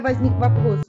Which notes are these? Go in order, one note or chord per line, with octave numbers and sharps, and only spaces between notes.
G#2
F#2
A2
D3